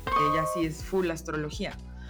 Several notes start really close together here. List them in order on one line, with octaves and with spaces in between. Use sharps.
C5 C#6 D#5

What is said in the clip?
que ya sí es full astrología.